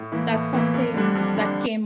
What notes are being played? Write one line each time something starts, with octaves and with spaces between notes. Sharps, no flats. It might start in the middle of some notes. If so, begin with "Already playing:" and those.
Already playing: A2
E3 A#3 E4
A2
E3 A#3 E4
F2
D3 G3 D4
F2
D3 G3 D4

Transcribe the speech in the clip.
that's something that came